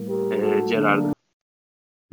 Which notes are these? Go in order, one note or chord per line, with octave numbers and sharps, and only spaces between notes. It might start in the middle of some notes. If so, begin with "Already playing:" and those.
Already playing: A2 G3 A#3
G4 A#4
F#4 A4
D3 F#3 A3 A#3 D4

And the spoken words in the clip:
e, Gerrard'ı.